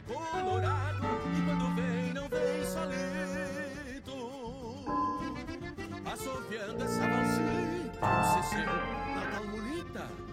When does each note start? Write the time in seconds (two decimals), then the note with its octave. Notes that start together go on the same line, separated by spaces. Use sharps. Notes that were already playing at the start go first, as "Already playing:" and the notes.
0.33 F#4
0.51 G2
0.66 E6
1.02 E2 A4
1.24 F3 C#4
2.32 F#3 B4
4.86 D4 D#4 F#4 B4 D5
6.67 A#1 A4
7.03 F4
8.02 G#2 C3 F3 A5
8.52 G#3 G6
8.67 A#4 C5 C#5 G5 D6
8.80 A#3 D4 C5
8.93 G#5
9.08 C#4
9.21 E3 G#3 C4 G#4 G6